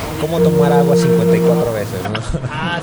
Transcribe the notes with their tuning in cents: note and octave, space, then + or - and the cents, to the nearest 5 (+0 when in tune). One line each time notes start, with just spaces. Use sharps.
F3 -20 A#4 +0